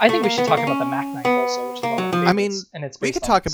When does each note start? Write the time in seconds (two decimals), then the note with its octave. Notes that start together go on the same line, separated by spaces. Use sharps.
0.09 A3
0.23 A#3
0.38 B3
0.47 A3
0.57 A#3
0.67 C#4
1.25 B3
1.83 A#3
1.98 F#3
2.13 F3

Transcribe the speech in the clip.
I think we should talk about the Mack Knife also, which is one of my favorites. I mean, and it's we could talk this.